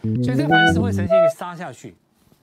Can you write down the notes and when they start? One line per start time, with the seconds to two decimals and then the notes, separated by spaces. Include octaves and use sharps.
0.04 A2
0.15 B2
0.27 C3
0.39 D3
0.50 E3 F#5
0.69 F#2
0.80 G2
1.09 E5